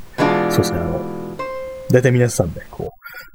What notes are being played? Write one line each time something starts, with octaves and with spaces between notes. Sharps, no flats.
B2 E3 G#3 D4 F4
C5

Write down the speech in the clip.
そうですね、あの、大体皆さんね、こう、